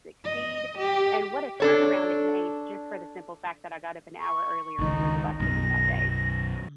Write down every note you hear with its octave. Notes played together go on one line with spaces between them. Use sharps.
D#5
G4
D4 A4 C#5
C#6
G#1 C#2 D#3 D#4
B1 F#2 A#6